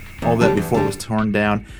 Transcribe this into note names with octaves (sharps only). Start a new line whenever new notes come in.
E2
D3 G3 D4
E2
D3 G3 D4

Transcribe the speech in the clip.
all that before it was torn down.